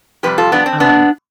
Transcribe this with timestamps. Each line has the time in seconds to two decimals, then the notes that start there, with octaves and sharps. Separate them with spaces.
0.23 F2 C3 G3 G4 B4
0.38 F4 A4
0.52 B3 D4
0.66 C4
0.80 B3 D4